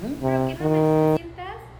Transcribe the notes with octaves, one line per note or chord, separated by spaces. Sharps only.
C3
D#3